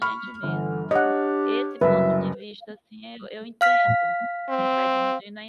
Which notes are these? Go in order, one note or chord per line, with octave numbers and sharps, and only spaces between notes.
B5 C#6 F6
G1 D3 E3
D4 G4 C#5 D#5 F#5
F#1 C2 F#3 B4 E5
F5 F6 B6
C4